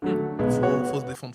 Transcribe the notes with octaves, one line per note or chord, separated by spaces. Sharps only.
D3 F#3 A3
B1 G#3 B3
F#4 B4 C#5 F#5